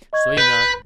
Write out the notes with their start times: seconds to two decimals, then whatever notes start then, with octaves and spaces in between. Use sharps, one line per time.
0.13 D#5 C#6 G#6
0.38 B4 G6